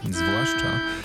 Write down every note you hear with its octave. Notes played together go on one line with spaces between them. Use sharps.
E4 G6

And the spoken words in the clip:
zwłaszcza